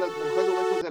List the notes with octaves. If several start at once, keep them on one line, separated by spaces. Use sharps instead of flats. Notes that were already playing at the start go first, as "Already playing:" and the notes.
Already playing: F#4 A4
A4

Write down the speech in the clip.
los mejores momentos de